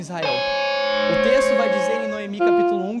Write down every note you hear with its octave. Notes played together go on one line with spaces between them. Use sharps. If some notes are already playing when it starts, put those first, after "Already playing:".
C5 C#5 G#5
F4